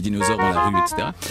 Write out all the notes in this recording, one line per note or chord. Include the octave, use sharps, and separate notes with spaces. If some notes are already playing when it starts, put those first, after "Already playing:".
A#4 C#5
F#4 A#4
F4 G#4
F4
D#4